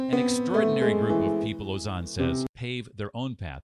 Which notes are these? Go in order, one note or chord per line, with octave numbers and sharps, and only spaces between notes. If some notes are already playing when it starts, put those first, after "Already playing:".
Already playing: C4
B3
A3
G#3
E3
C3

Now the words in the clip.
An extraordinary group of people, Ozan says, pave their own path.